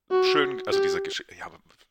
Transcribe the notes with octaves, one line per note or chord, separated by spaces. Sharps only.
F#4
G4